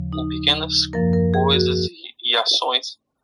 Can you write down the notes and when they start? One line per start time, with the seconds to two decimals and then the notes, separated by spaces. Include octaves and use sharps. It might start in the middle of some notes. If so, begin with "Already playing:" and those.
Already playing: D#2 C#3 F3
0.13 D#4
0.93 F#2 F3 A#3 A#4
1.13 A#4
1.34 G#4
1.53 F#4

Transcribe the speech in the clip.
em pequenas coisas e, e ações